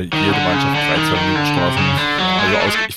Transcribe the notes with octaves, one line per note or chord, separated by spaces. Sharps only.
D#3
C#3
D3
C#3
D3
D#3
D#3
D3
C3
C#3
D3
F#3
G#3
A3
G#3
A3
G#3
A3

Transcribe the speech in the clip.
jede Mannschaft drei, zwei Minuten Strafen. ja. Also aus, ich,